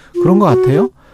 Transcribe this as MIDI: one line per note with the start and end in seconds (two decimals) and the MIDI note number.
0.15 0.38 65
0.49 0.68 66
0.72 0.84 67